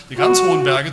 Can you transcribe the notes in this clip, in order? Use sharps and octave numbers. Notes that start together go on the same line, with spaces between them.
F#4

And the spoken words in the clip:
Die ganz hohen Berge